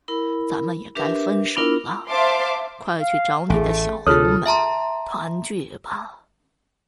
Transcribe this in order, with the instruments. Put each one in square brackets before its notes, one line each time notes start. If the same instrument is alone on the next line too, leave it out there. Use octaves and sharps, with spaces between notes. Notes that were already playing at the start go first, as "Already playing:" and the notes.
[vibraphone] E4 A#4 B5
D4 G4 A#4 B4 E5
B3 D4 E4 F4 A#4
[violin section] C5 E5 F5 A5 C6 D6
[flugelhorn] F5
[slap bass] A1 [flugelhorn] A3 [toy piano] G#4 G#5
[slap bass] D2 C3 [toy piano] F4 G#4 C#5 [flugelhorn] A4 [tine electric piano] D#6 F6
[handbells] E5 A5 A#5 C6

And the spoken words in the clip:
咱们也该分手了，快去找你的小红们团聚吧。